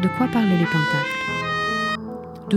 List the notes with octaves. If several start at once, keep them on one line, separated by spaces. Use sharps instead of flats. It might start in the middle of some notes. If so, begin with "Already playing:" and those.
Already playing: A4
G4
B4
C5
D#5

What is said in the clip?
de quoi parlent les pentacles? De